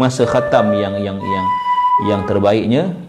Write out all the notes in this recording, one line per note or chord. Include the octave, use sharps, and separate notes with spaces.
D5
B5
G#4